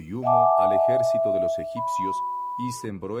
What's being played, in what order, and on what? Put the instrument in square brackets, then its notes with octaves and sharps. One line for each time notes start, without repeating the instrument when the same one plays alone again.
[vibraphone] D#5 E5 F#5 G#5 A5 D6
E5
B5